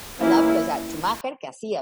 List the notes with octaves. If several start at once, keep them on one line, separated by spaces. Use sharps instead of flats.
E3 A#3 C#4 E4